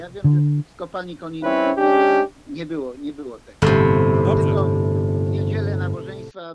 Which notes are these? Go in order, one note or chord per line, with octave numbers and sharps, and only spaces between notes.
D3
G3 C4 C#4 E4 B4 C#5
G#3 C#4 D4 G4
G1 A2 C3